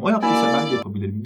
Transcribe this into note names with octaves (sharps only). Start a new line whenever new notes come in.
A#3 E4 D5 G#5